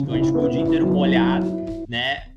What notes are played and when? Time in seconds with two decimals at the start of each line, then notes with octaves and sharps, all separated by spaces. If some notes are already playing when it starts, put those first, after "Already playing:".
Already playing: C#3
0.12 E4
0.35 B3
0.58 E4
0.81 F#3
1.05 E4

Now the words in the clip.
Então a gente ficou o dia inteiro molhado, né?